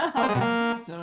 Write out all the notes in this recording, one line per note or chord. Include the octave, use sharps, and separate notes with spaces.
A#3
C4
G#3
B2
A#3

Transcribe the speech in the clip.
ok, solo